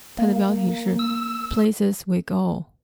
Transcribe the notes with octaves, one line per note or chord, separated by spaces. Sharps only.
A#3
E6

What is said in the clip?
它的标题是 Places we go